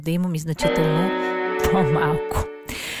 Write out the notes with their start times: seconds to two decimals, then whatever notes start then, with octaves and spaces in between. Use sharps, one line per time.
0.61 F#3 C4 D#4 A#4 D5 A5
1.45 D4 A4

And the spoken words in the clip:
да имам и значително по-малко.